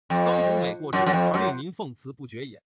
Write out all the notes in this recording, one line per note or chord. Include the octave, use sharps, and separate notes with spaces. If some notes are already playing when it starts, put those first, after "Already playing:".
F2
F#2
F#2
F2
F#2